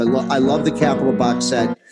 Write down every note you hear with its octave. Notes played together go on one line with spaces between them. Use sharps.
A#2 F#3 A#3
B1 A#2 G#3 B3 D#4
G#2 D#3 F#3 B3
B2 F#3 B3
A#2 F3 B3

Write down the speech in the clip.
I love I love the Capitol box set.